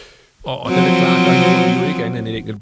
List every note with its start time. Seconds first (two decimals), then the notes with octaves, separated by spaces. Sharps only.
0.67 F3 F#3 C4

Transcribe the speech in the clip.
og, og der er det klart, der hiver vi jo ikke andet end et enkelt